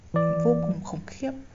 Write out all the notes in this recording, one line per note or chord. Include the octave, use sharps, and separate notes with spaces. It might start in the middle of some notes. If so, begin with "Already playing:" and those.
E3 D5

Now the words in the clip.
vô cùng khủng khiếp